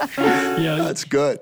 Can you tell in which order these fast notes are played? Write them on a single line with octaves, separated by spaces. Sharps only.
C#4 F4 A4 F#4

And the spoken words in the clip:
Yeah. That's good.